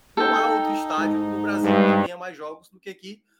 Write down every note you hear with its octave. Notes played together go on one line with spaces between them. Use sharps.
D#4 A4 G5
G#2
G2 G#3